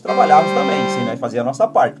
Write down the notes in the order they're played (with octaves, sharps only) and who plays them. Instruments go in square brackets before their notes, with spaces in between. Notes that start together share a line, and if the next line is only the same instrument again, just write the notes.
[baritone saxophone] G3 [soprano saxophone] C5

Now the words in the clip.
trabalharmos também, sem nós fazer a nossa parte.